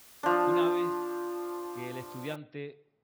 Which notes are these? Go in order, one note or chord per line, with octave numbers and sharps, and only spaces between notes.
F3 D4